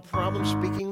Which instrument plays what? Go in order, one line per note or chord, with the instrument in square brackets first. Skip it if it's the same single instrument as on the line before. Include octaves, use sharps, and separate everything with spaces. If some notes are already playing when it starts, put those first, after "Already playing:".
[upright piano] G#1 C#6
G#2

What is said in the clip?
problem speaking